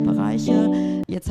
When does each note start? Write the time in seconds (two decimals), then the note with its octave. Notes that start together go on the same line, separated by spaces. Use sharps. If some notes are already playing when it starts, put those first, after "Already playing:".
Already playing: D3 A3 D4
0.46 F#3 B3 D4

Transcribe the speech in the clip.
Bereiche. Jetzt